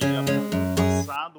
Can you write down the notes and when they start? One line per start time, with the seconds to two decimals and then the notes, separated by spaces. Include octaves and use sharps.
0.01 C#3 C#4
0.27 G#3 C#4
0.52 F#2
0.77 F#2 G#4